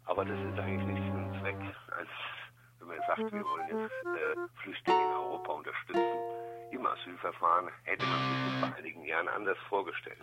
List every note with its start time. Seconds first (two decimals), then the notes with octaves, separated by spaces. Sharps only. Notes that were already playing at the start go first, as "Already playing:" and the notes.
0.17 G2 G3 C#4
2.98 F5
3.17 A3
3.31 G#3
3.44 C6
3.58 G5
3.71 A3
3.90 C5
4.04 F4
4.21 A#4
4.35 F4
4.87 F#4 A4 A#5
5.94 F4 A#4
8.00 C3 D5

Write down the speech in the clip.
Aber das ist eigentlich nicht Sinn und Zweck, als wenn man sagt, wir wollen jetzt äh, Flüchtlinge in Europa unterstützen. Im Asylverfahren hätte man sich das vor einigen Jahren anders vorgestellt.